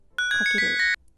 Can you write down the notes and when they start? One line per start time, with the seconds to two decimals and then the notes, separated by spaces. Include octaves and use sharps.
0.18 F#6
0.31 G#6
0.46 C#7
0.58 B6
0.79 A#6